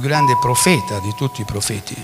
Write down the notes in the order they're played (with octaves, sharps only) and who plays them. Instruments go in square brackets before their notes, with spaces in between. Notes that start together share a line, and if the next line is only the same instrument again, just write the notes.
[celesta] B5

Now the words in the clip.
grande profeta di tutti i profeti,